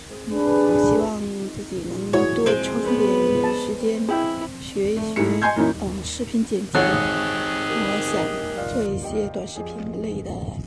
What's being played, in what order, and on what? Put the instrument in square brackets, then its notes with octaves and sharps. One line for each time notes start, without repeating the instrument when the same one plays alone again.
[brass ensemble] D4 G#4 B4
[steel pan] E4 F#4 G#4 [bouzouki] C#5
[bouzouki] G#3 C4
[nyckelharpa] B3 B4
[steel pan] A5
[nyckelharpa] E4 [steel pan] G#4 G5
[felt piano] A3
G#2 A3 E4 C#7
D#5 G#5 C6 G6 G#6
F#2 A#2 E3 C#4 D#4 E4
[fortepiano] G#1 C#5 F#5 [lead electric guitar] C4 D#4 [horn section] G4 G#4 [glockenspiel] F#6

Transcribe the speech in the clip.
嗯，我希望自己能多抽出点时间学一学呃视频剪辑。我想做一些短视频类的